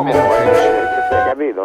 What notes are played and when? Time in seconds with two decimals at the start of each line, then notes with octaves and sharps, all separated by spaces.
0.13 A4 D5
0.30 E5
0.46 B4 F#5
0.52 E5
0.59 F#5
1.12 C5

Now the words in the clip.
a me non piace. E, capito?